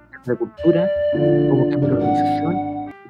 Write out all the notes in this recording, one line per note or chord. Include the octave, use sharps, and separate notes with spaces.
D5
D3 F3
G#1 D4 A#4
F#5